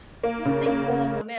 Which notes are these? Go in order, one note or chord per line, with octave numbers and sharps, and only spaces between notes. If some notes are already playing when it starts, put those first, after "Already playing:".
A#3
C#3
A#3
A#3